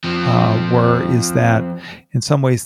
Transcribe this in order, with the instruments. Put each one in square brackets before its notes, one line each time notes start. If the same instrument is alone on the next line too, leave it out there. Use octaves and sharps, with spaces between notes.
[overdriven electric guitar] F3 C4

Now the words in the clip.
uh, were is that in some ways